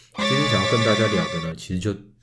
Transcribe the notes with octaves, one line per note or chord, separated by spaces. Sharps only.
G#3 C#5 D6 A6 B6